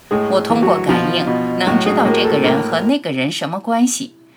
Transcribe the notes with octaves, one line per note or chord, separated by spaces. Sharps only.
A2 G#3 G#4
E3
F#3 F#4
B2 F3 F4
B2
A2 F#3 F#4
G#3 G#4
A2 A#3 A#4
A3 A4
A2 A#3 A#4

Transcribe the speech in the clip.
我通过感应能知道这个人和那个人什么关系，